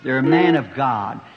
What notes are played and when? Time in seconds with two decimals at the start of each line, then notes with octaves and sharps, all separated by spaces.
0.24 E4
0.27 A#4
0.29 F4
0.32 F#5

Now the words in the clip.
They're a man of God.